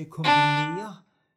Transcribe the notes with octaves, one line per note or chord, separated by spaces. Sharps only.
D4